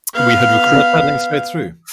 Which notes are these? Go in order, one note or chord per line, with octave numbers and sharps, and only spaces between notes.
B3 F5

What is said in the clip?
we had recruited paddling straight through.